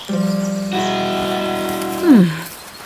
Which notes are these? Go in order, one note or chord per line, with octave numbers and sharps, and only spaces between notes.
F3 G3
E4 F#4